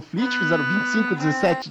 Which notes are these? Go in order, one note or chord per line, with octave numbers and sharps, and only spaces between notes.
B3
C4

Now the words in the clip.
Fleet fizeram 25, 17,